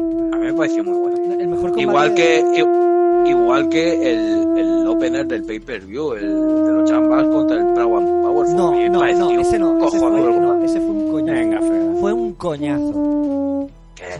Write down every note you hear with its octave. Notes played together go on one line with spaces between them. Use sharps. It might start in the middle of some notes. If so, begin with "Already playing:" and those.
Already playing: E4
F4
E4
D#4
F4
E4
E4
F4
E4
D#4
E4
E4
F4
D4
D4
C#4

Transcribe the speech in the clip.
A mí me pareció muy bueno. El mejor combate... Igual que igual que el, el opener del pay-per-view, el de los Jambas contra el Proud and Powerful. No, no, no, ese no. Ese fue, no, ese fue un coñazo. Venga, Freda. Fue un coñazo. Que